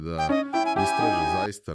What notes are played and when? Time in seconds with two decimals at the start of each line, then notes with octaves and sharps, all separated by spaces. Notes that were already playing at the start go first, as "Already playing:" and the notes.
0.18 G5
0.29 C#4 D#5
0.53 E4 G5
0.65 G#5
0.76 G4 G#5
1.00 D#4